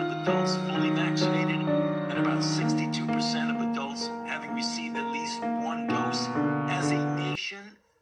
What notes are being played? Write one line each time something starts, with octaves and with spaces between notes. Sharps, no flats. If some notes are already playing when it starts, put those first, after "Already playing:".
Already playing: D#3 F4
F#3
D#3
F#3
D4
D#3
A#3
A#3
A#3
A#4
A#3
A#4
A#3
B2
D3
D3